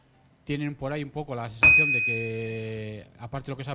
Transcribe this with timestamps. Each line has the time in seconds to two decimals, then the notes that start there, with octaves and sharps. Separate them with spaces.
1.63 D#7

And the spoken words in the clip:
tienen por ahí un poco la sensación de que, aparte de lo que se ha